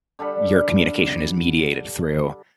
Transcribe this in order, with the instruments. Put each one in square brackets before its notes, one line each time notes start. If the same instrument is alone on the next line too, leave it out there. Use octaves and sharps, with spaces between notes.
[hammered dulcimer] D3 G3 A4 B5